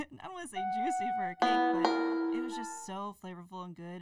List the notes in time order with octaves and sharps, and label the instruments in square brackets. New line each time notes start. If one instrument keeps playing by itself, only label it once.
[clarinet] F#5
[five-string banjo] B3 [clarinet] E4
[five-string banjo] A#4
[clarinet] A5